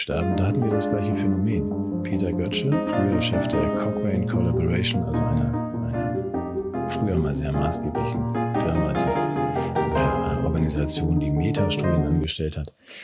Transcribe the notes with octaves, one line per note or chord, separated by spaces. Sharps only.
G#3
F4
G2 D#4
G#3
G4
G#3 D4 F4
G#3
G2
G2
G#3
G2
F3
G2
F3
G#3
C4 D#4
D#4
A#2 D4 F4
A#2 D#4
C2 D4
G#3 D#4
C4
G#3
A#2
A#2
G3
A#2
A#3
A#2 D#4
A#3
A#3 D#4
A#2
F1 D4 F4
G3
F2 D#4 G4
G3
F1 F4 G#4
F1
G3
C3
C2 F4 G#4
A#3
A#2 G4 A#4
A#2
A#2 F4 G#4
C2 D#4 G4
F3 D#4
C2 F4 G#4
A#4
D3 F4 G#4
F1 F4 G#4
F1 G4 A#4
D#2 G4 A#4
A#4
F1 G#4 C5
F1
F1
D#2
D#4
D3
D#4
D3
G#3 A#4 D5
D2
C5 D#5
D3